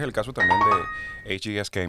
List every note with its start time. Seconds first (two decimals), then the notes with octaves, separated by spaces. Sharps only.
0.40 A#6
0.51 A#5
0.61 C#6
0.71 D#6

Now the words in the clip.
es el caso también de HGSK,